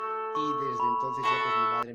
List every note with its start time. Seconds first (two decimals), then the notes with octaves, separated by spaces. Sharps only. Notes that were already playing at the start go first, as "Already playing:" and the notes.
Already playing: A3 F#4 A4 C#5
0.35 C#6
0.80 B5
1.23 F#4 A4 E5 C#6